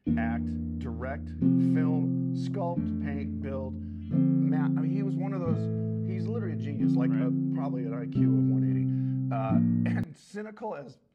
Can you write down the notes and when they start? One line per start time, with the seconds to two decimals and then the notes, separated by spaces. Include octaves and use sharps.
0.07 E2 E3 A#3 D4
1.41 C3 F3 C4
2.76 F2 E3 A3 D4
4.11 D3 F3 A3 C4
5.45 A2 E3 A3
6.80 D3 F3 C4
8.15 C3 G3 C4
9.49 A2 F3 A#3 D4